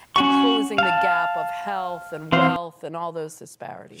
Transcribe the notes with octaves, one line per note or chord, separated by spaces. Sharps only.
C#4 F#4 C#6
F5 A5
E3 C4 C5 F5